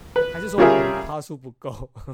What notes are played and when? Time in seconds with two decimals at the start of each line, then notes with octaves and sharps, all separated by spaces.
0.16 B4
0.58 G3 C#4 F4 G#4 A#4 E5